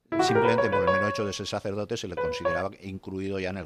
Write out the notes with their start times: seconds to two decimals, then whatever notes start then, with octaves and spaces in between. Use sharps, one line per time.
0.12 E4
0.19 F#4
0.28 G4
0.35 A#4
0.44 B4
0.58 C#5
0.72 B4
0.87 C#5
2.17 B4
2.45 C#5